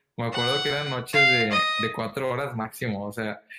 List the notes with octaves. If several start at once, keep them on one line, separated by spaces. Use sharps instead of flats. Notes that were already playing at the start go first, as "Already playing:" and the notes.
F#5
F5
D#5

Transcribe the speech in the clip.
me acuerdo que eran noches de, de cuatro horas máximo, o sea,